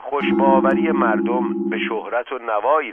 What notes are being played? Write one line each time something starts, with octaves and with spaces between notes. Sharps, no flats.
G3 G#3 C#4 E4 F4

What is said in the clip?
خوشباوری مردم به شهرت و نوایی